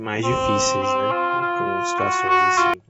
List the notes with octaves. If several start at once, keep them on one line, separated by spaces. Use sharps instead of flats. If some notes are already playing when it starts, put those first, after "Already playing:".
C4
C4
F4
F4
F#4
F#4
F4